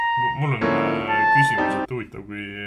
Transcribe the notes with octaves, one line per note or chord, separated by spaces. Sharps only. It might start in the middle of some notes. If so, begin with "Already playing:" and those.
Already playing: A#5
D3 F3 A#3 C#4 E4
A5
G3 C4 D#4 G4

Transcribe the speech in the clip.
mul on äh, küsimus, et huvitav, kui